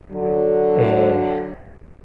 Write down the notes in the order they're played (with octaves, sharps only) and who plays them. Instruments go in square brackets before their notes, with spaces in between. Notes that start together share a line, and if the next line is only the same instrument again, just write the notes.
[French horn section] D3 F#3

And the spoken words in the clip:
eh,